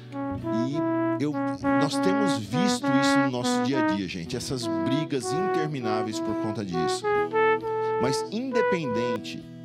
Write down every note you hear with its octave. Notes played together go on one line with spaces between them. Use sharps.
C#4
E4
E4
C#4
C#4
C#4
B3
C#4
B3
D#4
E4
F#4
F#4
E4
F#4
G#4
A4
A4
B4
B4